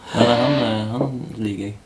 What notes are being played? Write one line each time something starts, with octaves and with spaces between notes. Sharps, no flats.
B3 D4 F4 D5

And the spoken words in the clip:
Nei, han, eh, han liker jeg.